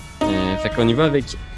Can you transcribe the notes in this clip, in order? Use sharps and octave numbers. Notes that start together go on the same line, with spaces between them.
D#4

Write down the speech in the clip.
Euh, fait qu'on y va avec